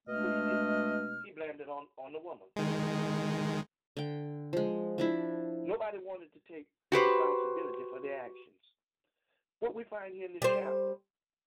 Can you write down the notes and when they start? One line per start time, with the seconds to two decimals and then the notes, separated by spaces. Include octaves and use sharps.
0.08 B2 G#3 A3 D4 D#5 F6
2.56 D#3 G#3
3.97 D3 G5
4.53 F3 G#3
4.98 F3 D4 E4
6.92 F#4 G4 B4 C5
10.42 G3 C5